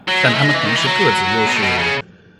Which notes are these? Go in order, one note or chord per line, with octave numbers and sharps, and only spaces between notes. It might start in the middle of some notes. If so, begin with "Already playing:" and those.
F#3
G#3
A3
G#3
E3
D#3
E3
F#3
B2
A2
B2
C#3